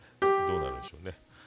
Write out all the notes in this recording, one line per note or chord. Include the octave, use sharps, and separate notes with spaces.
G4